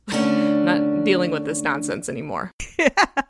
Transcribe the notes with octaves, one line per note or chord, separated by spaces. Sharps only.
D#2 D3 A3 C#4 D4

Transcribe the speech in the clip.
I'm not dealing with this nonsense anymore.